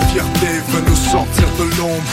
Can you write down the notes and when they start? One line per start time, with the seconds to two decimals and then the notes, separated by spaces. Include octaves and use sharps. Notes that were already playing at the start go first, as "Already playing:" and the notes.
Already playing: C4 G5
0.18 C3
0.43 C4
0.68 C4
0.92 C3
1.07 G5